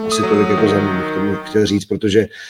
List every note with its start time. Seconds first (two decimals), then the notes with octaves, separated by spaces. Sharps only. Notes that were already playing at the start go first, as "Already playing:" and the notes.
Already playing: A3
0.12 D#6
0.23 F#3
0.34 D#6
0.57 D#3